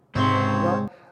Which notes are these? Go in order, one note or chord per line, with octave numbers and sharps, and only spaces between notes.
C#2 G#2 C3 C4 C5 C#5 C6